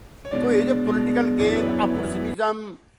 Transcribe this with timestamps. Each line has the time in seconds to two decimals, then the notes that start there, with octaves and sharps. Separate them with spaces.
0.25 C#5
0.31 B2 G#3 D4 D5
0.86 B2 G#3 D4
1.39 F#2 E3 B3 E4 D5
1.47 C#5
1.56 B4
1.62 C#5
1.94 F#2 E3 B3 E4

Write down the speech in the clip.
तो ये जो पॉलिटिकल गेन अपुरसनिज्म,